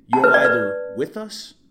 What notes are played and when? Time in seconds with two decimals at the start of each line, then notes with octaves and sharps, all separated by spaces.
0.13 A5
0.24 B4
0.34 D5
0.45 B4